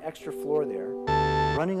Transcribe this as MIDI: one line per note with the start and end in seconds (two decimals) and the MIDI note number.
0.22 1.58 59
0.22 1.58 67
1.07 1.57 38
1.07 1.58 69
1.07 1.57 81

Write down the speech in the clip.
extra floor there, running